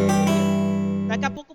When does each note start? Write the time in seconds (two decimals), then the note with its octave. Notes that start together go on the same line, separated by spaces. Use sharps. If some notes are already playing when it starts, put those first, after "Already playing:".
Already playing: G2 E3
0.09 G4
0.27 E4